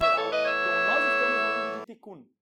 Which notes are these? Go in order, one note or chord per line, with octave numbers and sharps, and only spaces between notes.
A2 E3 B3 C#5 E5
A4 C#5
B4 D#5
C#5 E5